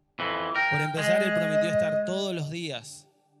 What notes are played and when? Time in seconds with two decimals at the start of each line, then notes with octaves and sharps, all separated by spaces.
0.19 F2 E3
0.56 A#4 G5
0.98 G#3 D#5